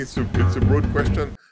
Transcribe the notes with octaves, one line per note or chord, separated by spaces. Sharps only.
G2
G2
F#2
G2
G2
F#2
G2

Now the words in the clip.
it's a it's a broad question